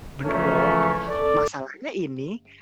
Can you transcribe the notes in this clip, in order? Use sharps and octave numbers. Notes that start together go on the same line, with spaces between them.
C#3 E3 F3 A3 A#3 C#4
A4 D5